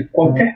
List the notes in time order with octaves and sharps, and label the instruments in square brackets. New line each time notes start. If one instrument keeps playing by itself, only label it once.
[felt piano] C3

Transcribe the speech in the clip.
qualquer